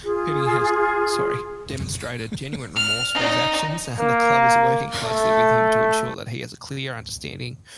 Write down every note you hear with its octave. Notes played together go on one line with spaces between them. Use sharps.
F4 G#4
F6
D#4
A#3
A3